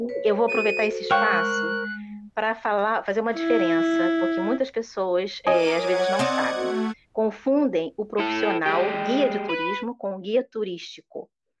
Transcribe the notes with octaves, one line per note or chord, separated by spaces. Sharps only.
B4 C#5
F#4 A4 C5 D#7
G#3 A#4 C5 C#5 F5 G5 C#6 F#6
E4
A#4 D#5 G#5 D6 D#7
C#5 F#5 G#6
C4 D#4 D5
A3 F#4
E4 A4
G#3 G4
B4